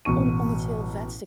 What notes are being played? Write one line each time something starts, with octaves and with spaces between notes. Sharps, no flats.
A1 B2 C#6 D#7